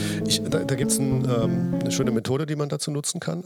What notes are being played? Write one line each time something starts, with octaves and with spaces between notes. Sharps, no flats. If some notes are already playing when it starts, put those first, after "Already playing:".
Already playing: G#2 E3
A3
C#4
A3
C3
F3
C#4
A3